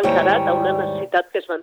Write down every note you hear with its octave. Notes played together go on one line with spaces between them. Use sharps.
D#2 G#2 G3 E4 C#5 G5